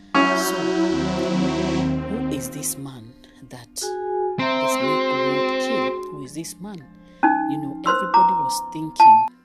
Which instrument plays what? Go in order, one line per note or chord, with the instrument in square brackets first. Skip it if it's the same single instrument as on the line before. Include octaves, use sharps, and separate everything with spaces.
[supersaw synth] F#3 E4 [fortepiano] C#4 [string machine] G6
[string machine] D#2 C4
[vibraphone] F#4 G#4 G#5
[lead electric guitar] C4 [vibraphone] E5 A#5 C6
[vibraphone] F#4 G#4 C6
[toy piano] C#4 D#4
B4 C5 C6 E6
A#5 D6
A5